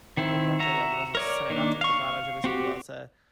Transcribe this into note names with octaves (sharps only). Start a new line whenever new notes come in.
D#3 C4 E4
F#4 E5 A#5
A#4 C#5 D5
D#3 A#3 D4
F5 C#6
C4 F#4 G4